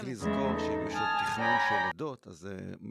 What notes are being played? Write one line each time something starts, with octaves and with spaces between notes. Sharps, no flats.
E2 C#3 G#3 E5
D#4 A4
G#5 A5 D#6 F6
C#5 D5 G5 G#5 A#5 B5